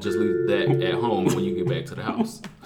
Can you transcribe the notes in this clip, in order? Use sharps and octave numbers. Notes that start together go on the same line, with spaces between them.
F4 F#4 A4